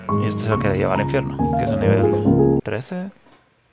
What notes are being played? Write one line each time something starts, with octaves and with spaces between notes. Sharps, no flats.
G#2 D#3 G#3 C#6
C#2 C#3 A#3 C#6
C#2 C#3 G#3 A#5
D#2 C#3 A#3 G#5
F5
C#5
G#2 F3 A#3 A#4
F4
G#4
C#2 C#3 F3 A#3 F4
G#4